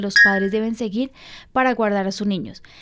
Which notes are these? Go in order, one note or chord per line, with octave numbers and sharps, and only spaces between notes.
G#6 A#6